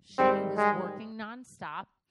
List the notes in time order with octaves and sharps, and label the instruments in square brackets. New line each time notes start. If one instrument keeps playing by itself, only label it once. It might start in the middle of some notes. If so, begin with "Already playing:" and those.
[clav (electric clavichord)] G#2 D#3 G3 [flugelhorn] C4
[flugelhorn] G#3